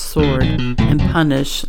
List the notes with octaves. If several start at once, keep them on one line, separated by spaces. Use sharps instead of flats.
D2 D3
A#1 D#3
B2
B1 A2 D3 E3
C2 F2 F#3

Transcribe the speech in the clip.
sword and punish